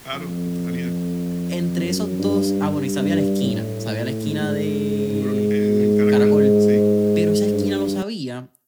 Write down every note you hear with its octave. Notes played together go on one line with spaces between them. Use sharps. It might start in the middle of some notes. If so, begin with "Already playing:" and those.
F2
F#2
G2
G2
G2
A2
G#2
G#2
G2